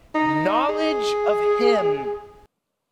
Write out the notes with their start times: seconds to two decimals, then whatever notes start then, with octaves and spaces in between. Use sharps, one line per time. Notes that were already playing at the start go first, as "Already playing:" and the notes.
0.15 D#4
0.69 G#4